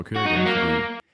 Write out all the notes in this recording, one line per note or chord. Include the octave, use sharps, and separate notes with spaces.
F#4
D#4
F#3
A#3